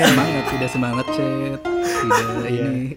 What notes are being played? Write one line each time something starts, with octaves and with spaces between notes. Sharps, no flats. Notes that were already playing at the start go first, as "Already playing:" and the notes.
A#1
E7
C6
D#4
F4
D#6
F#4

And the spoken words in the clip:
semangat, tidak semangat chat, tidak Iya. ini.